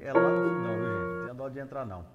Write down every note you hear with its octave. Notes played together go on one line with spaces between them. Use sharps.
F3 A#4 C#5
F3